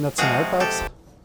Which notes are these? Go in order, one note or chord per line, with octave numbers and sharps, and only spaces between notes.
C3 F3 G#3 C4 F#4 G#4
G4 A4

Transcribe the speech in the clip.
Nationalparks